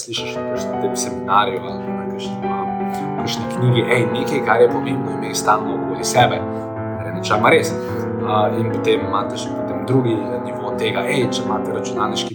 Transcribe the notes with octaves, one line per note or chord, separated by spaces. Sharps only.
B2 A4
B2 D#5
G3 E5
B2 F#5
B2
B2
B2
B2
G3
G3
G3
G3
G3 G5
G3
F#5
G3
F#5
D3
A#2 F5
A#2
C5
F#3
B4
A#2
A3 B4
A#2
A#4
A#2
A4
A#2
C#3 G#4
F#3 G4
A3 G#4
A3
A3 G4
C#3
F4
A3
C#4
A3
A2 C4
A2
A3
A2
A2
F#3
A2
F#3
F#3 B3
A2
A#3
A2
A#3
A2
A3 B3
A3
C#4
A3
D4
A2
B2 D#4
B2
C#4
G#3
C4
G#3
B2
B2
G#3
B2
G3 B3
B2
B3
G3
C4
B2
G3 C#4
B2
B3
B2
F4
G3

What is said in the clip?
slišiš na kakšnem tem seminarju ali pa na kakšni knjigi, je nekaj, kar je pomembno, imeti stalno okoli sebe, kar je načela res. Uh, in potem imate še potem drugi nivo tega, ej, če imate računalniški